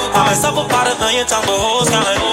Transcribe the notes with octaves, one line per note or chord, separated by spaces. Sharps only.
C3 D#3 G#3 G#5
D#3 A#3 C#4 A#4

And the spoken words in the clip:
I myself about a million times for hoes counting.